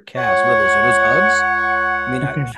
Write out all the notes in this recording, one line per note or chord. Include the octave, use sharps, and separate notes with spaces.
C#2 F4 C#5 F#5